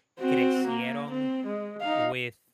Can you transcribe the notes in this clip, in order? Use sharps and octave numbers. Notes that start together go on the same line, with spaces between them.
C4 F#4
A#3
C4
G#3
D#4 F5